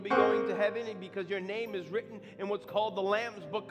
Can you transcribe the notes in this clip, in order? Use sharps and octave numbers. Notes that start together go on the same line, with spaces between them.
A#3 C4 G#4 C5 F#5 C#6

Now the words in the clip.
be going to heaven because your name is written in what's called the Lamb's Book